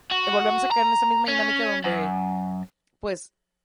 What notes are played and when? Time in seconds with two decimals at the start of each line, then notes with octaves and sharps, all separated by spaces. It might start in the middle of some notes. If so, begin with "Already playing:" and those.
0.12 F#4
0.72 A#5
1.28 C#4
1.84 F#2